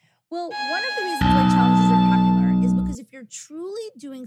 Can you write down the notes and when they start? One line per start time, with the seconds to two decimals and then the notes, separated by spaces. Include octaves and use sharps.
0.52 G#5
1.21 B1 A5